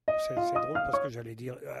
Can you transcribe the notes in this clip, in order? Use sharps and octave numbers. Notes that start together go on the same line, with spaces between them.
D#5
F4 F5
D#5 D#6
F5 F6
C#5 C#6